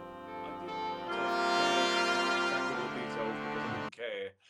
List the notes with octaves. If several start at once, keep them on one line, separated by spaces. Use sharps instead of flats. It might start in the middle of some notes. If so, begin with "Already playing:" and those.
Already playing: G2 F3 C4
A4
A4
C3 G3 A#3 F4
D3 A3 C4
D#4